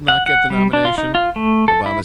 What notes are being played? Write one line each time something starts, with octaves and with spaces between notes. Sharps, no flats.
F#5
F#5
G3
D4
F4
D#4
F4
A3
A4
E4